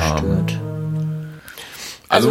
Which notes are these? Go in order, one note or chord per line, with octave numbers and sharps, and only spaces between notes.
A2 E3
D#3